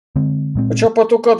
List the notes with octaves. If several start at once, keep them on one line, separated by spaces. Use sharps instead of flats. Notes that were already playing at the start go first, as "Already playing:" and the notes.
D3 G#3 C4
A#2 G#3 C4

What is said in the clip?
a csapatokat,